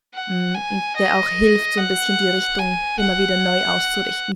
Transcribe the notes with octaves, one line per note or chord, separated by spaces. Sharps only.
F#5
G#5
D#5
F#5
G#5
F#5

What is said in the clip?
mh, mm, der auch hilft, so ein bisschen die Richtung immer wieder neu auszurichten,